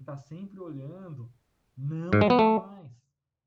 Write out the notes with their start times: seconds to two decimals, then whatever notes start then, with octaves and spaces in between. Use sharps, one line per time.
2.13 G#2
2.21 G#3
2.30 B3
2.39 A3